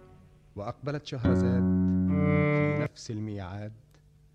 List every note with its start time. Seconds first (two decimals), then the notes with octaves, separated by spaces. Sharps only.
1.25 F#2 F#3 C#4
2.12 D3